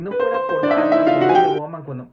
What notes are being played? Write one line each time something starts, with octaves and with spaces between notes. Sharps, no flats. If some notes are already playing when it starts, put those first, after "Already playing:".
B4
C5
C5
C5
D4 D5
E5
D#4 D#5
E4 E5
F4 F5
F#4 F#5
G#5
G4 G5